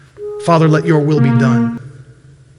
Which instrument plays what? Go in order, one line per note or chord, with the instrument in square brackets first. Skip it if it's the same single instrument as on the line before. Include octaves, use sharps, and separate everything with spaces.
[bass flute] G#4
[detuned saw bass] A#3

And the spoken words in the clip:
Father, let your will be done.